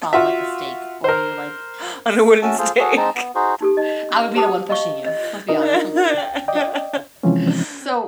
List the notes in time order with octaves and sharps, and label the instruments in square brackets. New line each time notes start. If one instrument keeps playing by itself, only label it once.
[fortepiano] F4 F#4 E5
A#4 C5
[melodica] C#4 F#4 E5 A5
F4 G#4 A4 C5
F#4 G#4 A4
G#3 C4 D#4 A5
B3
D#4 F#4 G#4 C5
[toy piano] D#4 G4 A4
D#4 D#5
C#4
G4 C5 G5 A5 D6 D#6
D#5 F5 C#6
D#5
[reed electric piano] D4 D#4 A#4 D#5
G5
D5 D#5 G5
C3 E3 F3 G#3 C4 C#4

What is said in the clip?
fall on like a stake, or you like. on a wooden stake. I would be the one pushing you. Let's be honest. so